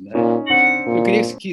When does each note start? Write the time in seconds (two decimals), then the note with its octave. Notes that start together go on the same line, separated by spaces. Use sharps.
0.15 A#2 C#4 D#4
0.50 C4 D4
0.87 A#2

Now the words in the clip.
né? Eu queria que